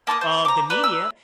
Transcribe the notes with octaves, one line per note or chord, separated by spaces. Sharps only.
A#3 A5 C6 D#6
C5
A#5 D6
B4 D5
E6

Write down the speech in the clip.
of the media,